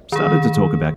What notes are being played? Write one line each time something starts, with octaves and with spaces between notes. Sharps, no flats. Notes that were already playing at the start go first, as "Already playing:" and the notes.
D#3 G#4